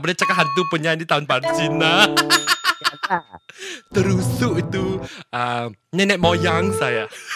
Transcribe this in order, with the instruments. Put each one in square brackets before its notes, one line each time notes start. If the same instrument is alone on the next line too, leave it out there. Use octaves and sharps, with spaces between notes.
[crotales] C#6
[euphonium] D3 [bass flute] E4 [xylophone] E5 B5
[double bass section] F1 A#1 F#2 B2 B3 C4
G#2 D3 E3
A#1 C3 E3 C4
[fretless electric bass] G2 F3 A3 [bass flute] A4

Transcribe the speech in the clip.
boleh cakap hantu punya ini tahun baru Cina. Terusuk itu uh, nenek moyang saya.